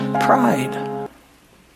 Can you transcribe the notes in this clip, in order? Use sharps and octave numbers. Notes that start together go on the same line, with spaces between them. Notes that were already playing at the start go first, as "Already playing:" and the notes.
Already playing: C#3 G#3 C4
F5 G#5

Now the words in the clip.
pride.